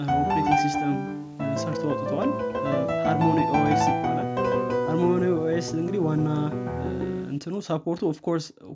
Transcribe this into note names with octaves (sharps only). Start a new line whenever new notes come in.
E2 F#5
G3
A5
D3 F#5
G5
D3
D3 G5
G3
D3
D3
A2 E5
E3 C5
A2 B4
A2 C5
G3 D5
A2 C5
A2 B4
B4
A2 C5
E5
E3 D5
E3 E5
A2 F#5
E3 A5
E3 A5
A2 G5
G5
E3 F#5
A5
E3 G5
B2 F#5
B2
G3 C5
B4
B2 C5
B2 B4
B2
B2
B2
B2
B2
B2
G3
B2
B2
G3
B2
E2
F#3
F#3